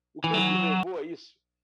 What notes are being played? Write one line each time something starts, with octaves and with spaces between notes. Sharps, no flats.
E3
F#3